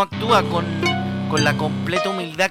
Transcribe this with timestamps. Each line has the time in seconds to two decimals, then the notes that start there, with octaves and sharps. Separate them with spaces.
0.12 G2 C3
0.29 A4
0.83 F4 F#5
1.37 B1 A4 G6
1.96 A#4 D#5 F5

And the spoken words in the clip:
actúa con, la completa humildad